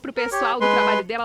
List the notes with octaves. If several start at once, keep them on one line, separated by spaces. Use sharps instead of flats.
A#4
G4 C#5
G#3 B4 C6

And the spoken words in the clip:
pro pessoal do trabalho dela.